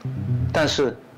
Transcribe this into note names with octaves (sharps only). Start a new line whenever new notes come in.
C3
G2
B2
F2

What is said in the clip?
但是